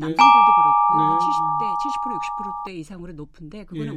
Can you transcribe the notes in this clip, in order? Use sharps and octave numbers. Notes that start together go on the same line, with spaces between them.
G#5 A#5 D6